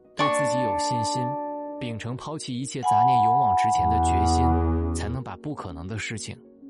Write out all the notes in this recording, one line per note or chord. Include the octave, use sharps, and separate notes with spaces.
D4 C#6
F#5 G#5 B5
E2